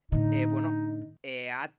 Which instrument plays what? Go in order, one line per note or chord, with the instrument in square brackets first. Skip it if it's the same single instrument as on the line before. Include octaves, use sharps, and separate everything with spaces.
[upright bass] A2 D3 [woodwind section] D#4